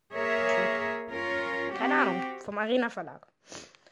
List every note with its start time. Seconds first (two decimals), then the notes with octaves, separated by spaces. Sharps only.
0.15 A#3 G#4 A#4 C#5 E5
1.11 C#4 F4 A#4 C#5
1.73 C4 F#4 G4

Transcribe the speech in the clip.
Typ. Keine Ahnung, vom Arena Verlag.